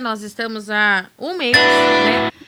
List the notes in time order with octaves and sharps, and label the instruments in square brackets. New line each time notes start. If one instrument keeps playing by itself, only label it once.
[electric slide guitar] A2 E4 F#4 [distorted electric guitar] D4 [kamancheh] B4 E5 [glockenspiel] A6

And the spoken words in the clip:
Nós estamos há um mês, né?